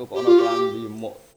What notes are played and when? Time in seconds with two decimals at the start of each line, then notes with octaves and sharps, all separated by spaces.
0.14 G4
0.27 F4
0.38 G4